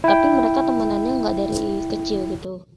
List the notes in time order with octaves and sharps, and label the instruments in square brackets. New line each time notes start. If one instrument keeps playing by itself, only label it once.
[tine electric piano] E4 G5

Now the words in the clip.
Tapi mereka temenannya nggak dari kecil gitu.